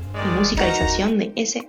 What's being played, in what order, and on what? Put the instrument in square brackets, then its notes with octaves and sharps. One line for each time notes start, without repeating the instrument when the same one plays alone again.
[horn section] D#3 G#3 D5
[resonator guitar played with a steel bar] D#4 F#4 [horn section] A#4 A#5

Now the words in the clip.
y musicalización de S.